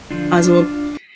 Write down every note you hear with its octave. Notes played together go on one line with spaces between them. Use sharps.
D3 F3 D4 F4
D4 F4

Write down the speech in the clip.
Also